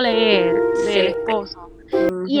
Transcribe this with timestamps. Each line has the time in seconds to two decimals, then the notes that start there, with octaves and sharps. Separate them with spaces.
0.05 C5
0.12 F4 A4 A#4
0.32 E4 G4
0.52 F4 A4
1.92 E4 G4 C5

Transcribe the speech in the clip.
leer del esposo. Y